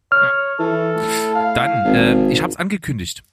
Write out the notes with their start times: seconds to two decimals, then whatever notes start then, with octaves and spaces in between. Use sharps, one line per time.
0.12 C#5 F6
0.60 E3 A4
0.96 A2
1.36 F5
1.85 G#1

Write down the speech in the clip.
Ja. Dann, ähm, ich habe es angekündigt.